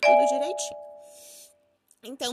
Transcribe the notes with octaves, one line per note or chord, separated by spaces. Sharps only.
D5 E5 G#5